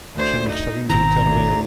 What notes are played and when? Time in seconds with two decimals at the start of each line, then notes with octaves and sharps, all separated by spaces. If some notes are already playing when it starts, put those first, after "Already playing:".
0.15 D2 C5
0.51 D#4
0.90 G#1 B2 D#3 C4 A#5
1.23 D2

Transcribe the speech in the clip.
שהם נחשבים ליותר אה,